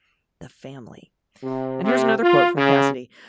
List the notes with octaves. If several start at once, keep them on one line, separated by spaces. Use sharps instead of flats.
C3
C3
F4
C#3